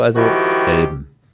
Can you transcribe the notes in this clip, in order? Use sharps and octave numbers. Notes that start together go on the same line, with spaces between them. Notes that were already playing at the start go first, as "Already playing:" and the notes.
D#3 F3 G#3 E4 F#4 G4